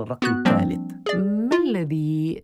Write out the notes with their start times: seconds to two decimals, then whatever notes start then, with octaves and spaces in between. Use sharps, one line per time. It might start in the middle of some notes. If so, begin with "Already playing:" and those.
0.22 B3 F#4 F#6
0.45 F3 G3 A#3 C4 D4
1.06 G#4 D5
1.52 F4